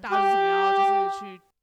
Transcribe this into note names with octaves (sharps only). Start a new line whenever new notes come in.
G4